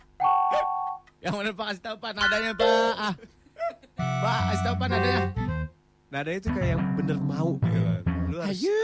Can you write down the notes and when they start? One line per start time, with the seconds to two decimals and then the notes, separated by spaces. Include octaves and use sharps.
0.20 F#5 G5 A5 C#6
2.21 C6 F6 F#6 A6 B6
2.60 A#4 C5 D5 E5 F5
3.99 C3 F3 E5 F#5 D6
4.39 F#2 F3
4.90 F#4 G4 C5
5.36 A#1 G3 B3 A4
5.48 D#2 C5
6.47 D2 B3
6.61 C2 F2 A2
6.76 C#3 F#3 C4
7.62 A2 E3 F3
8.06 E2 F3 C4 C#4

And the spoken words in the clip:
Yang mana Pak kasih tahu Pak nadanya Pak. Ah. Pak kasih tahu Pak nadanya. Nada itu kayak yang bener mau gitu Iya. kan. Lu harus Ayo.